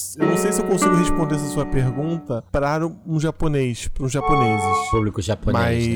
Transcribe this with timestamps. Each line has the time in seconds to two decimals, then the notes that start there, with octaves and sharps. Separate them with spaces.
0.20 F#3 G#3 A3
0.81 D4
4.21 C#2 G#4 A4 F#5 C#6